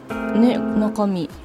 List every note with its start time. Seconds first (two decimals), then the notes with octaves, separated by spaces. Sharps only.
0.10 A3 C4 G#4 A#4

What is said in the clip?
ね中身